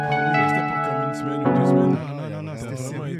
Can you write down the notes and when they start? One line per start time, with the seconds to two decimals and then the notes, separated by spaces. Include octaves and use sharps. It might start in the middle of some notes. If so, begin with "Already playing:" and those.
Already playing: D3 A3 F#5 G#5
0.12 F#5
0.34 E5
1.45 C#3 F#3 B3